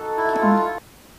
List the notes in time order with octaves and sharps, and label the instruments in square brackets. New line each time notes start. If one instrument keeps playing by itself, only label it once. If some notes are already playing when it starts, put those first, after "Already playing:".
Already playing: [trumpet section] D#4 F#4 A4
[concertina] E4
E4
F4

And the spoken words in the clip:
Ich auch nicht.